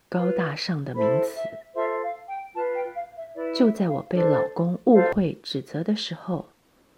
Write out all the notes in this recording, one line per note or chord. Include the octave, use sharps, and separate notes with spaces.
F4 B4
E4 A4 C5 B5
E5
F4 A4 C5 E5
F5
G5
F4 B4 A5
G5
F5
E5
E4 B4 D5
E5
F5
D4 A4 C5
F4 A4 C5 F5